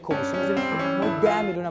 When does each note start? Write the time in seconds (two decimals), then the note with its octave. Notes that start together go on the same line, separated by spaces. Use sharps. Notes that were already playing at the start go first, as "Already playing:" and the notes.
0.11 G2 C#4
0.34 C#4
0.42 G3
0.57 C4
0.72 E3
0.79 C#4
1.02 G2 E4
1.26 F4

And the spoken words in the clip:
کمیسیون بذارید پول ما 10 میلیون